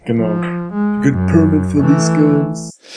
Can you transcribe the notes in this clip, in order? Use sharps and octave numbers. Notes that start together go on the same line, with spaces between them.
F3
G#3
F#2
E3 A3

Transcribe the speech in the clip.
Genau. You get permit for these guns.